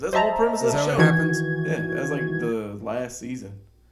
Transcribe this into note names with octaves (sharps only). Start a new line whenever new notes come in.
C5 D#5 E5 A5 A#5
D#3 E3 F#4 G#6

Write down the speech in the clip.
That's the whole premise Is of the that show. what happens? Yeah, that's like the last season,